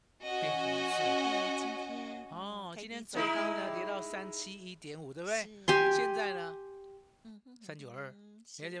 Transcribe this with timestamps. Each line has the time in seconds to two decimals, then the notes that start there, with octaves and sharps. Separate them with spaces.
0.24 C#4 F#4 D#5 G#5
3.14 G#3 D#4 E4
5.68 G4 G#5 C6